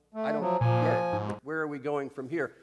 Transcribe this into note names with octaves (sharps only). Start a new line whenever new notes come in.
A3
F3 F#3
A#2 F3 G#5
G#2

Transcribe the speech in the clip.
I don't get it. Where are we going from here?